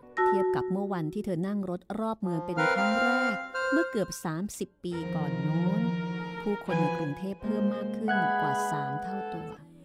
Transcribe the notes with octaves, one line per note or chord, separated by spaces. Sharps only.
F#4 A5 E6 A#6
F3
C4 A#4 B4 F5 F6
C4 F5 F6
C5 F6
E2 D#3 F3 A#4
E3 F3 B4 G#5
C3 G#3 A#3 C5
G#4 B4 E5 F#5 B5 F#6 G#6
A4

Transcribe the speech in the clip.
เทียบกับเมื่อวันที่เธอนั่งรถรอบเมืองเป็นครั้งแรกเมื่อเกือบ 30 ปีก่อนโน้น ผู้คนในกรุงเทพเพิ่มมากขึ้นกว่า 3 เท่าตัว